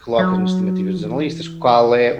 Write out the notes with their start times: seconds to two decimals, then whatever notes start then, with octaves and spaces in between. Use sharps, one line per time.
0.19 F#3
0.97 E3
1.76 C#3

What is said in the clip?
colocas nas estimativas dos analistas, qual é